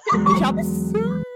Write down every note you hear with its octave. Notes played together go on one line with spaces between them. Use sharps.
E2 F#3 G#3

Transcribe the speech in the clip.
Ich hab Sü